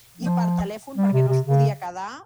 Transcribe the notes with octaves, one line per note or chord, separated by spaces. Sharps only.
F3
G3
C3
C3
C#3